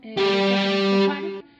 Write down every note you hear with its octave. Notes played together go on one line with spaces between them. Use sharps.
G3 G4